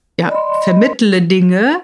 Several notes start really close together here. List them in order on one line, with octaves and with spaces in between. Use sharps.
D5 D#5 B5 C6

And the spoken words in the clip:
ja vermittle Dinge